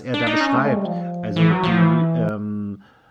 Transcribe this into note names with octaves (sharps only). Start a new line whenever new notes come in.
D4
D#4
C#4
A3
G#3
G3
F3
E3
F#3
F3
E3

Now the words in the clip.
er da beschreibt, also die ähm,